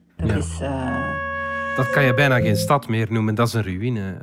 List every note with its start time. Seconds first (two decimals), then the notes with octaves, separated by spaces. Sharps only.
0.19 E2
0.82 C#5
1.89 C5
2.40 G#2 E3 G#3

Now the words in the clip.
Dat Ja. is... eh, Dat kan je bijna geen stad meer noemen, dat is een ruïne.